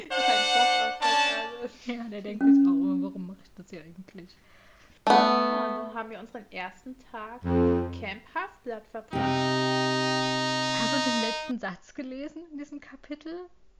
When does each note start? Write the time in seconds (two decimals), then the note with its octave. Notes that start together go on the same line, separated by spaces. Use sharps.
0.12 D4 C5 F#5
1.02 C#4 D4 A5
2.41 C#4
5.07 A3 B3
7.44 F2
9.13 C3 D#4 G4